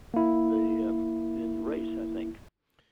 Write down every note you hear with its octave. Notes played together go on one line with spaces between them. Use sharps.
A#3 E4